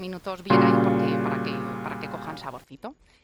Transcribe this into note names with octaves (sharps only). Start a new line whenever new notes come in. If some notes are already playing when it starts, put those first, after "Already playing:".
A#2 C#3 G3 F#4 C6